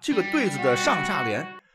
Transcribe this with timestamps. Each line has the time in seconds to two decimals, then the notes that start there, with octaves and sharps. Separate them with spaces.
0.12 G3
0.59 F#4